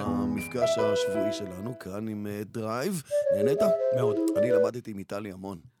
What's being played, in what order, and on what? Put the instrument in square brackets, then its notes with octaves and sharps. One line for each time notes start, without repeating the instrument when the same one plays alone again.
[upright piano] E2
D7
E5
B4
E4
[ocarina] D5
C#5
G#4
E5
C5
G#4
E4
D5
B4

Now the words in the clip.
המפגש השבועי שלנו, כאן עם אה, דרייב. נהנית? מאוד. אני למדתי מטלי המון.